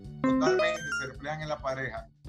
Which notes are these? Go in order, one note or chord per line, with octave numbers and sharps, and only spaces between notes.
C4
F#4
D#5
G6
F6